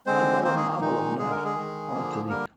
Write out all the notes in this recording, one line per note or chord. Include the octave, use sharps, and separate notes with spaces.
D3 G#3 C4 C5
D#3 A#3 C4 C5
G#3 G#4
A#2 D#3 G#3 D#4
D3 G#3 G#4
A#4
G#3 G#4
D#3 G#3
D3 F3 A#3
D3 G3 A#3 A#4